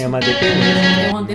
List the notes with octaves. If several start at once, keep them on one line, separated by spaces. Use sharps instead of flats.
B3 C#4
D#4
F#3
C#4
F#3
C#4